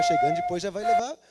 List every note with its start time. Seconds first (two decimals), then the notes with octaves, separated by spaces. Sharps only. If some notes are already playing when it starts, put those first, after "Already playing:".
Already playing: F5
0.83 F5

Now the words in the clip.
chegando, depois já vai levar